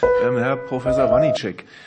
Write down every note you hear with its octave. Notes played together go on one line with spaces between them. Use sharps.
B4
D#5
E5
D#5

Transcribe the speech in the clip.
Ähm, Herr Professor Wanicek,